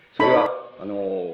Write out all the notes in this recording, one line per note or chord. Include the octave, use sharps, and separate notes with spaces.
D#4 A4 C#5 B5